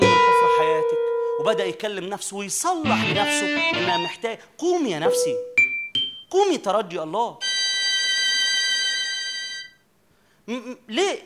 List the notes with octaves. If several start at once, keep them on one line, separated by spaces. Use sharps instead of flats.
A#4 B4
A2
D#3 A4
D4
E4
F4 D5
A#5
B4
D7
G7
G6 B6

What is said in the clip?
من الحفرة حياتك. وبدأ يكلم نفسه ويصلح لنفسه إنها محتاج قومي يا نفسي. قومي ترجي الله. ليه